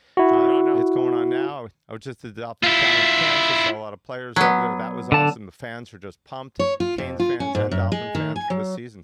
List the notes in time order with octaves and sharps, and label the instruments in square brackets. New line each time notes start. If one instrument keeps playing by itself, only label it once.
[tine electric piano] E4 F#4
[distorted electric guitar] E4 F4
[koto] F#3 B3
[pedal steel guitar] D3 A5
[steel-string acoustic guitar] C#5
F4
F2
F4
C#4
G#2
F#2
G#3
D#3
G#5
F#3